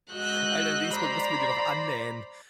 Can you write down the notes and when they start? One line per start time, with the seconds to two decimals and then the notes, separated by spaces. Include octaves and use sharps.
0.12 G#3 F#4 D#5 E6 F#6 G6
0.95 C5 D5 A#5 B5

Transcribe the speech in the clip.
Alter, in Dingsburg mussten wir die noch annähen.